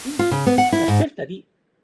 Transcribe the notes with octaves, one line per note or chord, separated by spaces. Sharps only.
F4
C#3
B3
F#5
E4
G#2